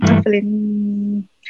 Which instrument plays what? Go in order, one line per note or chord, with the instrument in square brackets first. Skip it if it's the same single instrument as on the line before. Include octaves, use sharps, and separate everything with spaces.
[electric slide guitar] G2 E3 A3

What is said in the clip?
Eu falei, hum,